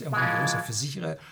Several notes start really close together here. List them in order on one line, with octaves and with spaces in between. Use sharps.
G#3 E3 F3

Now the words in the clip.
irgendwo ein großer Versicherer